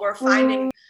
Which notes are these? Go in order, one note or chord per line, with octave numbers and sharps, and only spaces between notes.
C4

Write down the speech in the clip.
We're finding